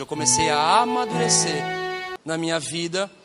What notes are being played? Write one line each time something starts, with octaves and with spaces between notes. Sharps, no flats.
B2 A4
A2 E3 F#4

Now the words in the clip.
Eu comecei a amadurecer na minha vida